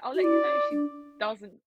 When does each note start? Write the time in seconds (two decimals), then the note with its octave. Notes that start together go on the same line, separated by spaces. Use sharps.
0.14 F#4
0.24 E4 D5
0.71 D4